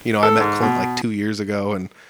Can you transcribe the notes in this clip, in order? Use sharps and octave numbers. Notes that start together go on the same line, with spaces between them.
A4
G#2
B2